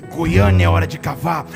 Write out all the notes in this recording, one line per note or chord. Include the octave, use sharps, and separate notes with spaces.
F3
G2
F#2